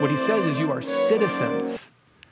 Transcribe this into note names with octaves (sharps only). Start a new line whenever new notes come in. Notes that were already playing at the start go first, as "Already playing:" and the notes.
Already playing: E3 A3 C4 C5 D5
D#3 F#3 A#3 C#4 B4 C#5
C5 D5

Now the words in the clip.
What he says is you are citizens.